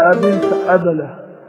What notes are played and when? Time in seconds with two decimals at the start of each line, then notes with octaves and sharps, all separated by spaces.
0.13 A#3
0.23 D5
0.33 E4
0.42 G4